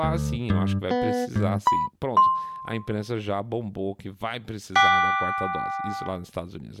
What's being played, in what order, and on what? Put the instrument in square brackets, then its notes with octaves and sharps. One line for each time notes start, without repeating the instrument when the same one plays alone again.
[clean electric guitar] D2
G2
B3
G#2
B5
[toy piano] C6
[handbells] G5 D6 F#6 B6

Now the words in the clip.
Ah, sim, eu acho que vai precisar sim. Pronto, a imprensa já bombou que vai precisar da quarta dose. Isso lá nos Estados Unidos.